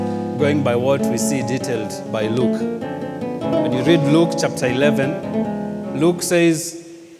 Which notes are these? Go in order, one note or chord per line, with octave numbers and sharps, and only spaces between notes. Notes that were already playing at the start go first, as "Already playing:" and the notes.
Already playing: G#2 F3 B3
G#2 F3
F#2 C#3 F#3 A3
A3
G#3
F#2 C#3 F#3 G3
G3
G3
G#3
F#2 D3 F3 G#3
A3
A#3
F#2 D3 F3 C4
C4
B3
D2 C#3 E3 E4
E4
D#4
D4
C#4
D2 C#3 E3
E2 C#3 F3 C4
A3
G3
E2 C#3 F3 G#3
A3
G#3
F2 C#3 F#3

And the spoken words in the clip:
going by what we see detailed by Luke. When you read Luke chapter 11, Luke says,